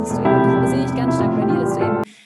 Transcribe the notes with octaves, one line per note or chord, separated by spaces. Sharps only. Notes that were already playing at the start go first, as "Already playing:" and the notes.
Already playing: E2 A3
E1
C3 E4 G4
F3
E2
E1
C3
F3 E4
A2 F4
A1
G4
E3 F4
G3
G4
A2 F4 A4